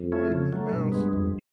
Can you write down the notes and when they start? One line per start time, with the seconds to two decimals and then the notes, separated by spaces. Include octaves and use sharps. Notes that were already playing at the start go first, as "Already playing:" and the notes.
Already playing: F2
0.12 F3 A3 C#4 E4
0.32 C#3
0.53 F#3 A3
0.72 G2 B2
0.92 G#3 B3
1.13 F2